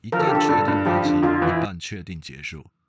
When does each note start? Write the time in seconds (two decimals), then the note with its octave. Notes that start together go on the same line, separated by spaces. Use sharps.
0.12 F3 A#4
0.19 A4
0.27 G4
0.31 D3 A4
0.49 G2 A4
0.68 G2
0.86 F3 G4
1.04 D3
1.22 F2 F4
1.42 E3